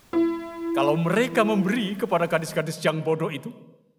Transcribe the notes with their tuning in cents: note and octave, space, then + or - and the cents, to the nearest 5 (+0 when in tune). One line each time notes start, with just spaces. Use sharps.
E4 +25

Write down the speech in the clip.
kalau mereka memberi kepada gadis-gadis yang bodoh itu,